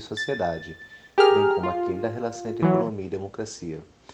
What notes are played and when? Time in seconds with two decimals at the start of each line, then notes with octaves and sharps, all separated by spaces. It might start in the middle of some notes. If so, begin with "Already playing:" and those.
0.17 A6
1.18 G4 G#4 A#4 F6
1.63 F4
2.62 E3 F#3